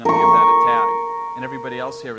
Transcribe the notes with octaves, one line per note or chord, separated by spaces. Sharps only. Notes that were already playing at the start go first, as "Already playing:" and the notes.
A#4 C#6